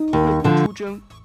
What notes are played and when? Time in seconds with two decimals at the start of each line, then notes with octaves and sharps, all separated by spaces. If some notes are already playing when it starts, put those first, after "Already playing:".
Already playing: D#4
0.13 D#2
0.44 D3 F3